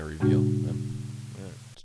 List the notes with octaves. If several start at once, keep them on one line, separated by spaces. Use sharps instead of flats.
A2 C3 G#3 D4 F#4